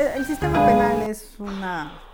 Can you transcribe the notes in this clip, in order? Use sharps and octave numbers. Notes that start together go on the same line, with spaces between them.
G5
D2 G#4
B1 D3 G#3 D4 G#4 B4 F5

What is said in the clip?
El, sistema penal es una